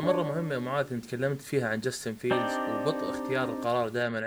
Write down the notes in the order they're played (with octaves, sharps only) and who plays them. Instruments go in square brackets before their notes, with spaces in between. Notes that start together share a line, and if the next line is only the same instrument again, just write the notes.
[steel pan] D4 C#5
[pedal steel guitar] C4 D4 D#4 G4 D5